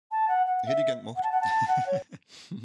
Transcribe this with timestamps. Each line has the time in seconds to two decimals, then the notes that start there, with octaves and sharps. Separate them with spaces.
0.11 A5
0.28 F#5
0.46 F#5
0.63 F#5
0.67 E5
1.15 F#5
1.23 A5
1.31 F#5
1.41 A5
1.67 F#5
1.86 C#5